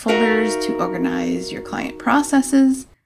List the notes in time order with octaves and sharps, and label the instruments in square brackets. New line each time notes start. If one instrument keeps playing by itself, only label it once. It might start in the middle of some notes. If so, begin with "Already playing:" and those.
[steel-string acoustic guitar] D#4 F#4 A#4 E5 F5